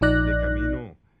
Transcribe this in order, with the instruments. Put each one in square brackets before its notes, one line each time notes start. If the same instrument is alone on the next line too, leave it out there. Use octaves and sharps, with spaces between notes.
[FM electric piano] A#1 F3 D#4 D5 F#6 A#6